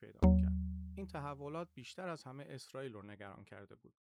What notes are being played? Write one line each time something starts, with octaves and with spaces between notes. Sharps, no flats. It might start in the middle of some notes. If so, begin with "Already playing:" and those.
D#2 F#3